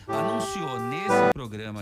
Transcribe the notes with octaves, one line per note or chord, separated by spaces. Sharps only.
A2 A3 G4
A2 G3 B3 B4